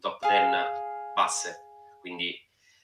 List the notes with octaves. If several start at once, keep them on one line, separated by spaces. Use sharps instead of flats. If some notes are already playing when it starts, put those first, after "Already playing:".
G#4 F5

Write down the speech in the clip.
top 10 basse. Quindi